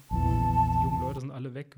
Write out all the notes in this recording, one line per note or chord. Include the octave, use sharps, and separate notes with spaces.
A#1 E2 E3 A5